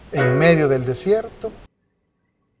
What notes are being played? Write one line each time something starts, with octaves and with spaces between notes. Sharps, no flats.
F#4 G#4 B4 C#5 E5 F5